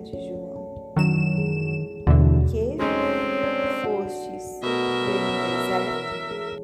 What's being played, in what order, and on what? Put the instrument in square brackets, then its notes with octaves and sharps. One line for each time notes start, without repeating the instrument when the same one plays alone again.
[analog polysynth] F#2 F#3 E7 [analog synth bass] D#3
[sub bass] D#2 [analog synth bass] B2 [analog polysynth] D3 E3
[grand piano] G#3 C#4 D#4 [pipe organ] C4 [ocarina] C#5
[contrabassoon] B2 [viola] A#4 E5